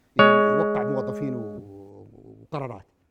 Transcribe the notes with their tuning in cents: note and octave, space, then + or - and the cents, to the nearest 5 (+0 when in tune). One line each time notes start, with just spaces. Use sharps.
G#3 +5 C#5 +15